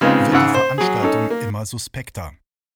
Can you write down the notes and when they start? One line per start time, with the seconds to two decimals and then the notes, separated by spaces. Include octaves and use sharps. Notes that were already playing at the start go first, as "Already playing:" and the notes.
0.01 C#3 G#3 B3 C4 D#4 F4
0.32 G#2 C#3 G#4 F#5 E6
0.54 C5
0.78 F#3 G#4
1.03 C#4 D#4 A4
1.30 A#3